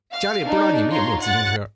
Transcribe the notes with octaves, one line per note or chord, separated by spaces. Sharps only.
F5
D4 D#4
F4 C#5 A#5 C6
F#5 F#6 A6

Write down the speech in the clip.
家里不知道你们有没有自行车？